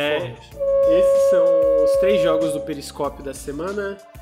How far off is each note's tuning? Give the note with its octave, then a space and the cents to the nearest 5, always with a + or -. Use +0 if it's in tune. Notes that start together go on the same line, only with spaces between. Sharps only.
C#5 -15